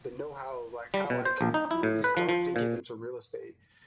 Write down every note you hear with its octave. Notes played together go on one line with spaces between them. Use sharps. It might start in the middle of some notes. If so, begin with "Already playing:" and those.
G3
B2
C5
A#1
D#4
E4
A2
B4
F3
F3
A#2